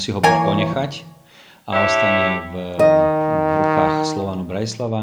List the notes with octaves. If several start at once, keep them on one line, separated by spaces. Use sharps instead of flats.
E3 A#3 A#4 C#5 G#5
D4 E4 G4 C#5 E5
D#3 D#5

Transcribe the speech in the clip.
si ho buď ponechať, a ostane v, v rukách Slovanu Brajslava